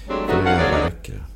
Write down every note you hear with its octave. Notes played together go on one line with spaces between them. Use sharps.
F#3 G#3 A3 C4 D4 G4
G2 F#3 A3 D#4 F#4
G2 F3 F5 F#5
F#3 A#3 C4 G#4 C#5 D5
D3 F#3 D4 D#4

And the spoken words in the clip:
För nu jävlar räcker det.